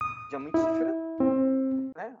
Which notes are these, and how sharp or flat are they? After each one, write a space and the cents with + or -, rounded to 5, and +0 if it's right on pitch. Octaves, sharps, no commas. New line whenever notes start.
D#6 -10
E4 -20
C4 +20